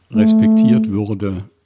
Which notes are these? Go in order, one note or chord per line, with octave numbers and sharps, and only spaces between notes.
A3